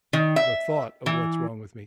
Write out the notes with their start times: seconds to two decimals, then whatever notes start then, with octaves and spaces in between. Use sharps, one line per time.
0.13 D#3
0.36 E5
1.06 E3